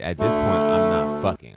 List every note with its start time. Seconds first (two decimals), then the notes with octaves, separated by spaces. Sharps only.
0.19 D2 A3